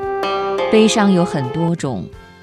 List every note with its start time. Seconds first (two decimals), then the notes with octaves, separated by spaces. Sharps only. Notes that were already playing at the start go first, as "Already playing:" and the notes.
Already playing: G4
0.23 G3
0.58 F3 G#4
1.29 A4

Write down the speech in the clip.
悲伤有很多种，